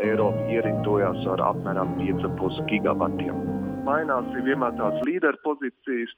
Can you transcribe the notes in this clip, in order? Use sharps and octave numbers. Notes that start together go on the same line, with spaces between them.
G#2 C#5
A#1
D#3
D#3
A#1 D#5
A#1 C#5
G#2 F4
A#1 C4
F1
F2
F1
F2
C4
F2 C#4
F1
F1
F1
D#3
D#3
G1
G2
G1 C#4
D#3
G1 C4
G1
D#3 C4
D#2
D#3
D#2
D#2 C4
D#3
D#3
D#2
D#3 D#4